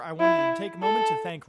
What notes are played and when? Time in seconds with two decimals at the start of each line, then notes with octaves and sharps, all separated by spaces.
0.20 E4
0.83 A4